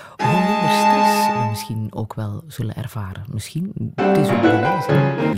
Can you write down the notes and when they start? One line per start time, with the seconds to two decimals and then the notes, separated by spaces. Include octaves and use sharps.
0.19 G#3 A5
3.98 G3 A3 C4 D4 A4 F#5
4.28 A1 A#2 F4
4.43 E4 A4 B4 F#5
4.63 B4 C5 G5 B5
4.89 C#3 F3 F#3 C#4 G#4 C#5
5.16 D#3 A#3 C4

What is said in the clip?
hoe minder stress we misschien ook wel zullen ervaren. Misschien, het is ook bewezen. Hè?